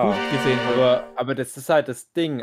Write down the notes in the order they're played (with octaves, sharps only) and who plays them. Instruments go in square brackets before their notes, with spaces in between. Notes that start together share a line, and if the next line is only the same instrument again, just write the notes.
[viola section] A#3 G4 C5 D5 F#5 A#5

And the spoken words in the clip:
gut gesehen wird. Aber, aber das ist halt das Ding.